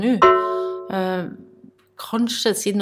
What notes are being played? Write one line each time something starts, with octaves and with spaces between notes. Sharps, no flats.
F#4 A4 C#5 E5 C6 E6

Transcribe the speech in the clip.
nå. Kanskje siden